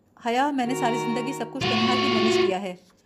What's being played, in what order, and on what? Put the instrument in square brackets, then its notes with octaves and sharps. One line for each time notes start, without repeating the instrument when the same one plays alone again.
[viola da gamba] D#3 F#4 A#4
[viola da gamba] A2 [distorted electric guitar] F4 F#4